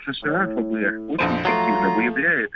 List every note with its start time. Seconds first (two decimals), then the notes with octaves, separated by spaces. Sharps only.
0.22 A2
1.19 A#1 F2 C5
1.45 F3 F#3 A3 F4 A#5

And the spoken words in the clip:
США ФБР очень эффективно выявляет